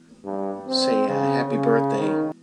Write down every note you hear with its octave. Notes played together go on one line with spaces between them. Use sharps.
G2
C4
C#3
C#3
D#3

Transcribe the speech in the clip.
say a happy birthday